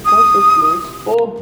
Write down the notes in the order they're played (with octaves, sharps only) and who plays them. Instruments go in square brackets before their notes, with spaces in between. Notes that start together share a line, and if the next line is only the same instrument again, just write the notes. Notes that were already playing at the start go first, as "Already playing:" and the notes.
[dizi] D#6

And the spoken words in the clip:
com seus clientes por